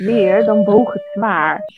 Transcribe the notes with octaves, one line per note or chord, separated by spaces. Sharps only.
D5
D5
D#5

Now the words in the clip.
meer, dan woog het zwaar.